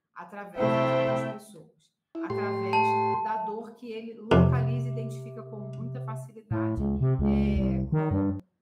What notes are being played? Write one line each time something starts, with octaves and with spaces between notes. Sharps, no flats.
C3 A3 E4 C5 E5 G5
E4
A2 G4 C6
A5
F2 C3
A2
C#2
C3
C#2
C2
D#3
G2